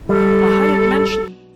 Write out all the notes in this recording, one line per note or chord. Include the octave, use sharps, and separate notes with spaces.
G3 A4